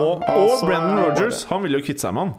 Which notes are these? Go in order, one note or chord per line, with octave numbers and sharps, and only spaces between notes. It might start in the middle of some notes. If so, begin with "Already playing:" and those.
F5
E5 G5
C6
E6
D5 F5 D6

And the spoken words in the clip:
og, Og og Brendan jeg bare- han ville jo kvitte seg med han.